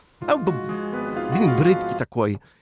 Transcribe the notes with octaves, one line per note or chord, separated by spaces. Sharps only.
G#2 F4
G#3 F#4
F3 G#3 G#4
G#1 B3 B4
G#2 F4 F5
F#4 F#5
G#3
F4 F5
F3 F4 F5